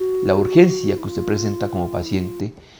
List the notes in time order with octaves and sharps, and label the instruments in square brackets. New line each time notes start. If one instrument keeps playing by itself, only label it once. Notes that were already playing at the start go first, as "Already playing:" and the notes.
Already playing: [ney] F#4
E4
F4
E4
F4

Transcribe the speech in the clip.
la urgencia que usted presenta como paciente,